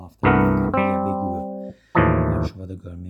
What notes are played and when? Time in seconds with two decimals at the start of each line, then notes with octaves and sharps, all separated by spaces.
0.23 C2 G2 A3 B3 A#4 F#5
0.74 G3 C4
1.95 D#2 A2 E3 F3 D#5 A5